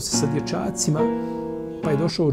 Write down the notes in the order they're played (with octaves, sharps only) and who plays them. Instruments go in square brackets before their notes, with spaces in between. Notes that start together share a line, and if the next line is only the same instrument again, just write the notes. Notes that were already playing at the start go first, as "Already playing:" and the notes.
[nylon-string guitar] A#2 F#3 C#4 F#4
E3 A#3 E4 A#4
F#2 C#3 G#3 C#4